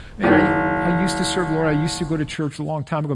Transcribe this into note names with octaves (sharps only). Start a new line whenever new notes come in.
F#1 D#3